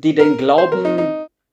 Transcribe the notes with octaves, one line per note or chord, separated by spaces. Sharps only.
A#4
C5
A#4
D#4
D#4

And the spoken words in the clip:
die den Glauben